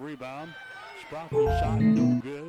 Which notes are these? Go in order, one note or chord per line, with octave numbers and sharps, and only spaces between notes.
C3 A4 G#5 A5
A1 E2 F5 G6
A2 G#4
C3 D#3 A3 A#6 C7
B2 B3 E4